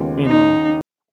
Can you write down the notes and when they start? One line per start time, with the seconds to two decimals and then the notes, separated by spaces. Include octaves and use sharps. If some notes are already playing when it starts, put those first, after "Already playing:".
Already playing: D#2 C#3 G#3 B3 F4
0.26 D#4